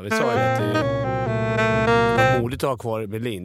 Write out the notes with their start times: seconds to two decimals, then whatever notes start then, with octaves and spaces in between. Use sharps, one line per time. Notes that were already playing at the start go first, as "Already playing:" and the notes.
0.11 A3
0.24 A#3
0.36 A#2 C4
0.59 A#3 D#4
0.74 D#4
0.82 C2 C#4
1.04 F#3 C4
1.26 A#2 A3
1.49 A#3
1.57 A3
1.72 C2
1.87 A#3
1.94 F#3
2.17 A#2 C4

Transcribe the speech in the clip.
Vi sa ju det att det, det var modigt att ha kvar Berlin.